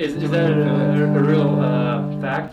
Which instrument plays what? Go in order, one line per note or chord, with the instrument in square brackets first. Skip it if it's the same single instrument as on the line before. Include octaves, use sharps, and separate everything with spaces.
[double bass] D3 G3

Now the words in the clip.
Is, is that a, a, a real uh, fact?